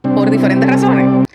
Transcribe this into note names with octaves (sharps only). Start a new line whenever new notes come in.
C3 G3 C4 D4
E4
G4
A4
D5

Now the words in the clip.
por diferentes razones.